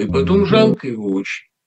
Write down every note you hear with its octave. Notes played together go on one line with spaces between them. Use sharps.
F2
C#3 F#3 B3